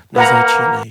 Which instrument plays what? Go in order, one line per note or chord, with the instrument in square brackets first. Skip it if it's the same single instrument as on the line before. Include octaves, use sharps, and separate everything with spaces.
[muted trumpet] A#3 [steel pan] B4 F#5 A#5